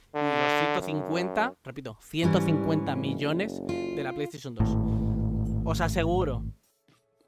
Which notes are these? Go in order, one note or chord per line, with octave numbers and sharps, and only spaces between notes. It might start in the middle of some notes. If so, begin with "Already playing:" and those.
D3
F#2
G#2 E3 G3 C#4
F#1
F4
G#1 A2